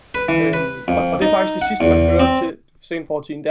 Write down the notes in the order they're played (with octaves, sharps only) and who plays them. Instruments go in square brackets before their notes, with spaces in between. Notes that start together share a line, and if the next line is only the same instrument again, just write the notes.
[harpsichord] B4
E3
B4
F2
D#4
F#5
E2
C4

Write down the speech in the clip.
Øhm, og, og det er faktisk det sidste, man hører til Saint 14, det er,